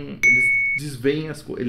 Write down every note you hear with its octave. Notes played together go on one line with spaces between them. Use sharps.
C#7